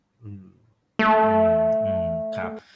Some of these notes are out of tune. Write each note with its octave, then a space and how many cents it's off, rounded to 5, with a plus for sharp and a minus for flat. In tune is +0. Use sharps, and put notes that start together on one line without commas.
A3 -5